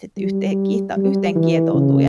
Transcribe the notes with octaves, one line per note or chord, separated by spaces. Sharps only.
G3
G3
E3
C#3